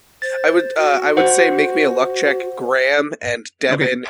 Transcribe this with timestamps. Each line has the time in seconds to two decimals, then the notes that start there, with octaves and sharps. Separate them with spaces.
0.22 C5 A6
0.78 F#4
1.17 C5 F#5